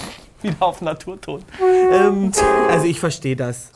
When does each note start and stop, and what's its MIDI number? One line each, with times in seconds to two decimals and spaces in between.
1.61 2.11 66
2.37 2.83 42
2.37 2.83 45
2.37 2.83 67
2.37 2.83 68
2.37 2.83 72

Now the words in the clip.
wieder auf Naturton. Ähm, also ich verstehe das.